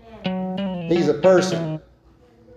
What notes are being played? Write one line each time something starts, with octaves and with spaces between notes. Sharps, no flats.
F#3
G3
F#3
F3
E3
F#3
F#3
F#3
E3
D#3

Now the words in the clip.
He's a person.